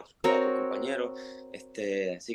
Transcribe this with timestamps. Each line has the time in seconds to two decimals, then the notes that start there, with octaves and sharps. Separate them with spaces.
0.24 C4 F#4 A#4 C#5